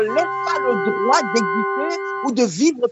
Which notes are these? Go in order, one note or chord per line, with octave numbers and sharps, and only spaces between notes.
G4 C6 F#6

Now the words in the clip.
laisse pas le droit d'exister ou de vivre